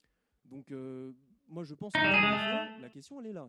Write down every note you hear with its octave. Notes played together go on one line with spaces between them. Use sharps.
D#4
G3
G#4
G#3
A3